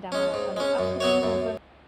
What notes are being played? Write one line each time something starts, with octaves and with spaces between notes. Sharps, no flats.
G#3 C#4
G#2
G#3 C#4
F#2
F#3 B3 F#4 C#5
F#2